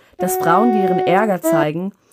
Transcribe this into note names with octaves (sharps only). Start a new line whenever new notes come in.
F#4
E4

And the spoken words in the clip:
dass Frauen, die ihren Ärger zeigen,